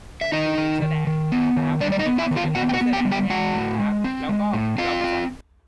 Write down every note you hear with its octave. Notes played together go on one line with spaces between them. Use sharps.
E5
D#3 D#4 D#5
D#3
D#3
D#3
B3
D#3
G3 D4 D5
D5
D#4 D#5
B3
E4 E5
D#3
F4 F5
B3 F#4 F#5
G5
F#4 F#5
B3
G4 G5
G3
G4 G5
G#3 F#4 F#5
A2
G#3
C4
G#3
A2
C4 F4 F5
C4